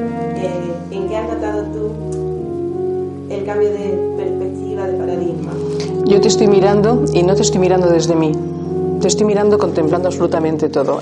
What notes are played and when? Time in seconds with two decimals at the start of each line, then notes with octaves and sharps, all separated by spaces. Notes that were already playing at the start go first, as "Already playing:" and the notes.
Already playing: F2 D#3 A#3
0.94 D#2 D#3 F4
1.29 D#4
1.65 D#4
2.00 F#4
2.34 F#2 C#3 F4
2.69 F#4
3.39 G#4
3.74 F#2 C#3 G#4
4.10 F#4
4.44 F#4
5.14 F2 D#3
5.48 G#4
5.83 F#4
6.54 D#2 D#3
6.88 G#4
7.23 G#4
7.58 F#4
7.93 F2 D#3 F4
8.28 F4
8.63 F#4
8.98 G#4
9.33 F#2 C#3
9.68 F#4
10.03 A#3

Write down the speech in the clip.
Eh, ¿En qué has notado tú el cambio de perspectiva, de paradigma? yo te estoy mirando y no te estoy mirando desde mí. Te estoy mirando contemplando absolutamente todo.